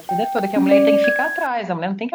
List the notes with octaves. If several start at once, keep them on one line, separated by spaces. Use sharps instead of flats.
G5
C#4
D5
G#6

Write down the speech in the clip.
A vida toda, que a mulher tem que ficar atrás, a mulher não tem que